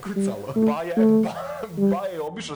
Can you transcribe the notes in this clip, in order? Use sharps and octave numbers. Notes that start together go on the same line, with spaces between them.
G3
A3
A3
G3